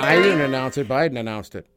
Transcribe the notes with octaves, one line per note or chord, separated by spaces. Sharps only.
D#5
C5
F4
D5
D#5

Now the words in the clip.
I didn't announce it. Biden announced it.